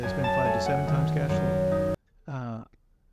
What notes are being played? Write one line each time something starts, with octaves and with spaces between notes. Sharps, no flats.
F#2 G#5
A5
A3 G#5
F#5
D#3
F#2
D#4